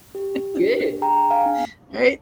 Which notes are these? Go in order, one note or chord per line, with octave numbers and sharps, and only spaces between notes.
G4
D4
G#4 G5 A#5
F5 G#5
D4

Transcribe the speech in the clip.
Good. Right?